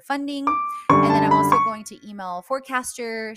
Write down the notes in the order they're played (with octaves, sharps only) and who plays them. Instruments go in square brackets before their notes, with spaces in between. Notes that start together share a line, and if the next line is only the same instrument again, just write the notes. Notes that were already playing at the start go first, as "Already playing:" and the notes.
[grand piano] D6
F#2 D3 G3 C#6
A5
B5
C#6